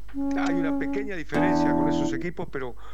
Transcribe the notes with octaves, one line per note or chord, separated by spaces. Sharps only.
C#4
E2 D4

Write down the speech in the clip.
hay una pequeña diferencia con esos equipos, pero,